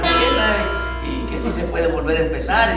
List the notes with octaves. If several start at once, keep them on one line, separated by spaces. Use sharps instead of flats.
A#3 E4 F4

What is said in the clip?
novela y, que sí se puede volver a empezar.